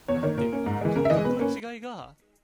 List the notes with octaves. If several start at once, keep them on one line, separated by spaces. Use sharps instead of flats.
E2 C#5
D#3 A#3 C#5
A#2 A#4
A#3 C#4
G#2
E3 G#3
C#3 A#4
E5
E3 G#3 D#5
B2 B4
A#3 C#4